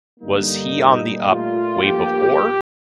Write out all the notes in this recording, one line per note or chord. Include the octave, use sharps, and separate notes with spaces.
G2 D3 G3 A#3 D#4
A#2 G3 A#3
A#2 A3 F4
G2 F3 A#3 G4